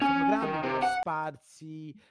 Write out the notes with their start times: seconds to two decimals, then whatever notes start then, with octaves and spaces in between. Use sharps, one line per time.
0.01 C#4
0.42 D#3
0.63 C3
0.82 F#5